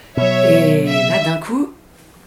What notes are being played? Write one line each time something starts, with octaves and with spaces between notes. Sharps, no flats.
B2 F#3 C#5 E5
E5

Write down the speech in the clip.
Et là, d'un coup,